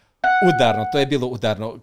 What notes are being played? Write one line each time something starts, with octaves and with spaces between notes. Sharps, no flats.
F#5